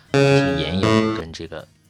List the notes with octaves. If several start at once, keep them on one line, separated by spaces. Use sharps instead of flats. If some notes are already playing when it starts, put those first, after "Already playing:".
C#3
A2